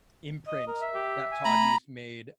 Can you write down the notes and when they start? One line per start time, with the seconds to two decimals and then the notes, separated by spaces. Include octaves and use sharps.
0.47 D#5
0.68 A#4
0.81 E5
0.95 G4
1.32 G#5
1.45 A3 A#5 B5